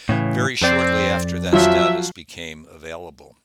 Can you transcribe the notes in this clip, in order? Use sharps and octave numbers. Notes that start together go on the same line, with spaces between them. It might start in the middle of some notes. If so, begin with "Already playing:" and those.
A2 C#3 E3
F2 C4 D5
F3 F#3 E5